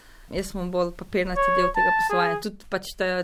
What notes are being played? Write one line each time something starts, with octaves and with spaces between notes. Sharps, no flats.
C#5
A5
G#4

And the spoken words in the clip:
Jaz sem bolj papirnati del tega poslovanja, tudi pač te,